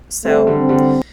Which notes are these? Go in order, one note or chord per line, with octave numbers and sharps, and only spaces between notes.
G3 A3 C4
D3 G3
C4
D3 G3